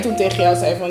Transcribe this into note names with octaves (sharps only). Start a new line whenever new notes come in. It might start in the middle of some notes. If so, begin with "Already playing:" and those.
Already playing: F2
F4 F5
A#2
F4 F5